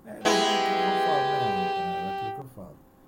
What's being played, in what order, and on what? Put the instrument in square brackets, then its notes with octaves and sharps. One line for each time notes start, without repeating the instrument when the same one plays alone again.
[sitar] G#3 B3 E4 [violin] G4